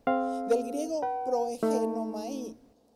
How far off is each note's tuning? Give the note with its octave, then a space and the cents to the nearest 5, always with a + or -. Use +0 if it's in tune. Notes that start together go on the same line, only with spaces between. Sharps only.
C4 +0 G#4 +45 F5 +0
B4 -30 F#5 +45
A3 +20 D#4 +10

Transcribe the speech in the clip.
del griego proegenomai,